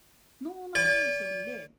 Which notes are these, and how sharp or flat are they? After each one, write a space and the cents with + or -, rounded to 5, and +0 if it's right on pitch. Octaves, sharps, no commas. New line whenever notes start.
D5 -35 G#5 -45